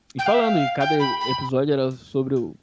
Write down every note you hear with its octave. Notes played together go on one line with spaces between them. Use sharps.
G5
F5
E5
F5
G5
B5
B5